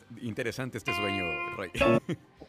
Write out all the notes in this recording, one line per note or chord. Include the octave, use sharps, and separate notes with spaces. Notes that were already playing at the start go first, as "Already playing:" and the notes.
F4
A#2 C#4 C#5 E5 A5